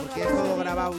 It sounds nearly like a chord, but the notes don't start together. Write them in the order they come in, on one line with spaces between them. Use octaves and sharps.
A4 D#5 C5 D4 C#4